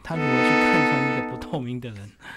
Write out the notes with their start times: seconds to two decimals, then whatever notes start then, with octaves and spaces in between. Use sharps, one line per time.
0.15 B3 D#4 A4